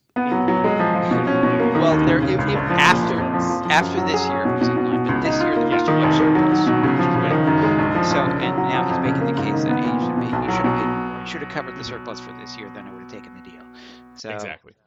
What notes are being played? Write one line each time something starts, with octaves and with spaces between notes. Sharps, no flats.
B3
F#3
F#3
G#3
F3
F3
B2
C#4
B2
A#3
D#3
D#2
C#3
C#3
C#2
A#1
F3
A#2
F#1
F2
F3
F3
F3
F#2
F#3
G#4
C#4
B2
B2
B2
B2
C#2
D#4
F4
A#3
F4
D#3
F1
D#3
F#3
F#3
B2
C#3
F3
C#3
D#3
F#2
G#3
A#1
F3
A#1
C#3
F#3
F#3
F3
F2
C#3
A#3
G#2
D#3
B3
A#2
F3
B2
B1
F#3
B2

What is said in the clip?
in line. like it, well, it there it, it, after after this year it was in line, but this year there was yeah, too yeah, much yeah. surplus, which was what. So and now he's making the case that hey, you should be you should have paid me more. You should have covered the mm-hmm. surplus for this year, then I would have taken the deal. So exactly.